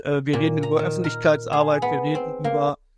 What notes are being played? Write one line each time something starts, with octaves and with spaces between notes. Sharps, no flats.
A#2
A#5
D#3
A#4
G#4
B3
C4
A#3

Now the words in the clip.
Äh, wir reden über Öffentlichkeitsarbeit. Wir reden über